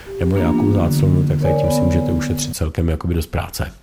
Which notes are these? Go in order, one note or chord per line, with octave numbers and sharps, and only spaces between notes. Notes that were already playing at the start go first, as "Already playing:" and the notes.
G4
E3 F#3 A#3 B3 D4 F4
D3
A#4 C#5 D5 G#5
B3